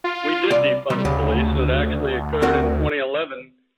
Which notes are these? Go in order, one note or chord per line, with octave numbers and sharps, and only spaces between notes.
F4
C2 D5
C3 G3
D2 C#3 G4
C4 F#4 A#4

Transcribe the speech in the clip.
we did defund the police, and it actually occurred in 2011